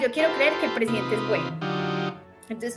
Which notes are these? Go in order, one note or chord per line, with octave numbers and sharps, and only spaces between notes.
F4 G4 A4 B4 C5
C3 D#4 F4 B4
D3 F#3 D#4 F4 G4